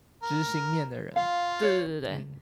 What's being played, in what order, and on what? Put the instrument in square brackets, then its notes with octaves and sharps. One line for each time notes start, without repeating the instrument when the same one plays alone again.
[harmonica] A#4
[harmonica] F4 [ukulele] F5
[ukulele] C#5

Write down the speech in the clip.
执行面的人，对对对对，嗯、